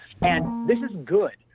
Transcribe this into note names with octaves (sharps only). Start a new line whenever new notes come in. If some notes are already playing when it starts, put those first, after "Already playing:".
F3
B3
E3
A#3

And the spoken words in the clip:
And this is good